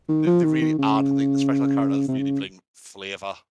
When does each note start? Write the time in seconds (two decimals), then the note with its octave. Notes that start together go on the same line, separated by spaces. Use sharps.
0.09 D#3
0.27 F3
0.44 D#3
0.62 D#3
0.79 C#3
2.08 C3
2.19 C#3